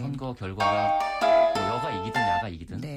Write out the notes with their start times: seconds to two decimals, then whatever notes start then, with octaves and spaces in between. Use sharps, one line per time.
0.60 D#4 F5 G5 C#6
1.00 D5
1.21 E4 G#4 F5
1.55 A4
2.14 F5 A5